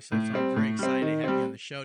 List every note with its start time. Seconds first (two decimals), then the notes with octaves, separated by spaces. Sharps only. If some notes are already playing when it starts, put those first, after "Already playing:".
0.12 A2
0.34 G3 C4
0.56 A2
0.79 G3 C4
1.02 D#3
1.24 G3 C4